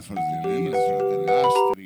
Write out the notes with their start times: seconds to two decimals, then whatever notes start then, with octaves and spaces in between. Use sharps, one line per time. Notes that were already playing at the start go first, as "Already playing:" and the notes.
0.17 F#5
0.44 G4
0.73 B4 F#5
1.00 G4
1.28 B4 F#5
1.44 B5
1.55 G4 A#5